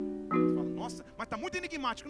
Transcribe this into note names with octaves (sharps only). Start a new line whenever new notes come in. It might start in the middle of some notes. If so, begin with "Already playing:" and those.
Already playing: G#3 D4 F#4
F3 B3 D#4 F#4 B4